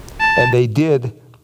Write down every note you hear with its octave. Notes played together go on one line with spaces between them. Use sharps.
A5